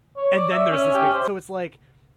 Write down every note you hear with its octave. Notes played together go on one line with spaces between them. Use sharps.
C#5
D5
E5
C#4
G4
C5